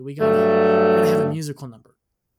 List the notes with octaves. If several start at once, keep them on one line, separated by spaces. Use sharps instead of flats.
G2 F#3 A3